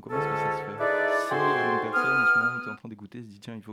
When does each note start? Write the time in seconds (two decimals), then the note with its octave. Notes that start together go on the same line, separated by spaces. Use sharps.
0.10 C#2 G#2 D3 C#4 A4
0.79 D#4 E4 G#4 A4 B4 D5
1.31 G#2 F#4 A4 G5 G#5 C6
1.94 B3 D#6 F6